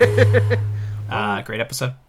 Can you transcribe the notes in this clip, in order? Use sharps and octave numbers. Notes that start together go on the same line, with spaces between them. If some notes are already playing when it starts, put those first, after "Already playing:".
G#2